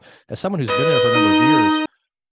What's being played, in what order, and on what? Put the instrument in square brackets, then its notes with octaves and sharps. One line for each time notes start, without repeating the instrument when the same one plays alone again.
[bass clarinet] B4 [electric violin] D#5
[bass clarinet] D#4